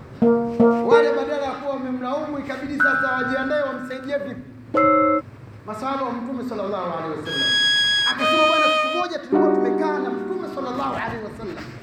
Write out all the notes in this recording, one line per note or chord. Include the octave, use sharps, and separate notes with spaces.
A#3
A#3
A#4
E6 F#6 G6
D#4 C5 C#5 E6 C7
G#6
D#5
G3 D4 D#4 F4 F#4